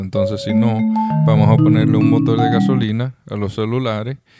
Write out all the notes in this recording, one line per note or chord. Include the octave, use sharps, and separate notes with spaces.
C#5
A3
A3
A5
D#3
B2
D#4
C4
C#4
F#5
G3